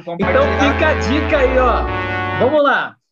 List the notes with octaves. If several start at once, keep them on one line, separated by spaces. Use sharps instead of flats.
E2 A2 A3 C#4 G4 C5 G#5
B1 A#2 D4 F#4
G2 F#3